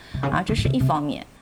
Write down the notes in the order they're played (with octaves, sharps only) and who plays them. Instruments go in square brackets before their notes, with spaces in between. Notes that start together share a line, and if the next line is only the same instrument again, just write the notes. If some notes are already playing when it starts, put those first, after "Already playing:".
[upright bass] C3
C#3
D#3
C#3
A2
C3
C3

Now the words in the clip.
啊，这是一方面。